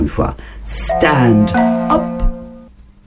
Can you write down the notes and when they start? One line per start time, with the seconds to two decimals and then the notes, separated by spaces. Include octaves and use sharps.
0.89 F3 E5 F#5
1.54 A#3 E5 F#5 A#5